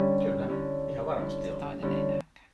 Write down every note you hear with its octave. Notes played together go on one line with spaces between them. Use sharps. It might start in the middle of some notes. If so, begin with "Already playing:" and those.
Already playing: D3 G3 C#4 E4
D3 G3 C#4 E4
D3 G3 C#4 E4
D3 G3 C#4 E4